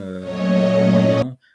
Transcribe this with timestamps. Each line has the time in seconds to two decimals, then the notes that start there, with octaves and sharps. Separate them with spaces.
0.18 A#2 F#3 A3 C#4 C#5 D#5